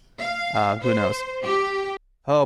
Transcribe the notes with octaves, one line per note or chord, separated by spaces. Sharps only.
F5
C5
G4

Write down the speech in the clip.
uh, who knows? Oh